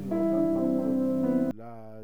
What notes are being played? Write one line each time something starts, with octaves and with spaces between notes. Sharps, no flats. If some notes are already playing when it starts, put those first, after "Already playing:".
Already playing: G2
E4
E3
D4
G2
C4
E3 C4
E3
B3